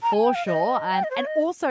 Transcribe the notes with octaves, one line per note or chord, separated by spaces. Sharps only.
A#5
G#5
G5
F5
D#5
G5
D#5
C5
C#5
D#5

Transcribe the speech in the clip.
foreshore, and and also